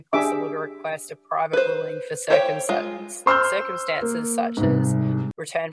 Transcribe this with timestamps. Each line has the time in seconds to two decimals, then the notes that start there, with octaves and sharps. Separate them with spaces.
0.13 D4 G4 G#4 E5 D6
1.53 B4 C5
2.30 G4 C5 C#5 F#5 G5
2.69 G#3 F4
3.26 C5 C6 E6 F6 G6
4.02 A#3
4.57 C2 G#2